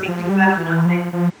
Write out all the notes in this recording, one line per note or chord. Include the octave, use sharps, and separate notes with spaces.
F3
G3
E3
F3
F3